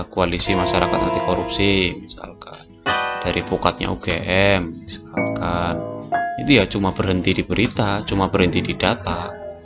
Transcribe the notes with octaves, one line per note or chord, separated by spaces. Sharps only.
F3 E4 F4 A#4
F#4 B4 D5 D#5 G5 A5
A1 C#7
F5 G#6